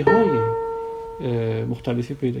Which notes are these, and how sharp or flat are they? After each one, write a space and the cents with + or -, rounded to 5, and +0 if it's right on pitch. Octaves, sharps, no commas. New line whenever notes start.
A#4 -40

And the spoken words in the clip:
های مختلفی پیدا